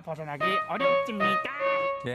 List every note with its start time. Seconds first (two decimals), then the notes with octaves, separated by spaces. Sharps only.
0.41 D#5
0.80 C#5
1.21 D#5
1.61 C#5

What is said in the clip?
벗어나기 어렵습니다. 예,